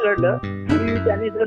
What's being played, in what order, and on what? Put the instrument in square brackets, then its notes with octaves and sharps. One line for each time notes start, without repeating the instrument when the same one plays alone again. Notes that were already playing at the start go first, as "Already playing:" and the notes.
Already playing: [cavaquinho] G4 D#5
[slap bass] B2
G2
[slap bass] F#2 [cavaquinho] E4 A4 E5
[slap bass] G2
F#2